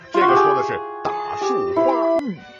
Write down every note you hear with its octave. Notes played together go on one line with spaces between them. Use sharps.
F4
F#4
G4
G#4
G#4
G4
E4